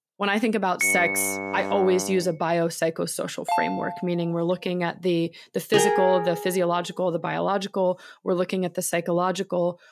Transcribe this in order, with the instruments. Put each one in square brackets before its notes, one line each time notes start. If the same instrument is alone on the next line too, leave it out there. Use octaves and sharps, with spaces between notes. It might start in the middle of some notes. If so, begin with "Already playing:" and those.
[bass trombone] G2 [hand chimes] C#7
[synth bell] F5 A5
[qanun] G#4 A#4 G5